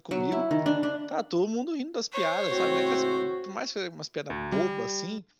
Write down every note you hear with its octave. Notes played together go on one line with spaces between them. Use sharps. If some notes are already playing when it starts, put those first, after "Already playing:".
F#3
E4
D#3
D4
D4
C5 C#5
C#2 A2 C4 F#4
D2
G3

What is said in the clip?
comigo, tá todo mundo rindo das piadas, sabe? Não é que as, por mais que umas piadas bobas assim,